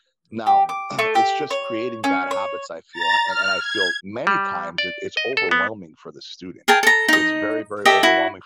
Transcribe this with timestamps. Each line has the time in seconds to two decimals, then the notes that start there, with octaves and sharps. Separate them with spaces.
0.47 G4
0.69 D6
0.99 A3
1.15 G4
1.51 C#5
2.04 C#4
2.31 C#5
2.92 A#5 A6
3.26 F6
3.59 G#6
4.27 G3
4.78 D5
5.17 D#5
5.37 A4
5.51 B3
6.68 G#4 A#4 G5 A5
6.83 A4 A#5
7.08 D#4 D#5
7.85 G4 A4 D#5 E5
8.03 E4 F#4